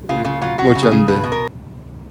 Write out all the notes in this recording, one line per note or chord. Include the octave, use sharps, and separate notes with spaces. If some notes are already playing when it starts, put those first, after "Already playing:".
C#3 F4
C#3 F4
F#3 F4
F#3 F#4
C#3
G#4
C#3
B2 B4
B2
A#4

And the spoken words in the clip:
Mociande